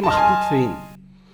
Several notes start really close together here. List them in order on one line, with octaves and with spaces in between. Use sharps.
A5 D#5 F6 C6 G#5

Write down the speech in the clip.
محطوط فين؟